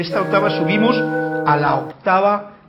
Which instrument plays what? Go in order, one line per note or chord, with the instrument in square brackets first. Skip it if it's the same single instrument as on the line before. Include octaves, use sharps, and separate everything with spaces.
[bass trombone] D#3 [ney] C#5
[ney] B4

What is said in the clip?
esta octava subimos a la octava